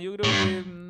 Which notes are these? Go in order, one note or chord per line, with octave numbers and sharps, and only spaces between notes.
A2
G2